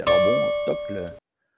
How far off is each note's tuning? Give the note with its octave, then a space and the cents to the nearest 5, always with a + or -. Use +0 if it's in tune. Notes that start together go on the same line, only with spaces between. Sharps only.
D5 +0 C#6 -20